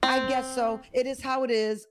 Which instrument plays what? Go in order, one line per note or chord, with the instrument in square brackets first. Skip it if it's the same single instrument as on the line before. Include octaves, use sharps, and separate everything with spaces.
[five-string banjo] C4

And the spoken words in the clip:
I guess so. It is how it is.